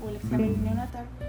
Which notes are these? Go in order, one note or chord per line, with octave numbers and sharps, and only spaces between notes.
A2
B2
A3
G2